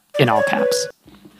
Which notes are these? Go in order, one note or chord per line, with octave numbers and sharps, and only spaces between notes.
D5
C#5
B4